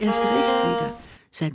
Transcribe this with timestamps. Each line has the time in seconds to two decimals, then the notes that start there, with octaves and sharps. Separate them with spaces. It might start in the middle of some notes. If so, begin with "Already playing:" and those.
0.07 A#3 G#4
0.20 G#4
0.34 G4
0.47 C4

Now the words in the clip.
erst recht wieder, seit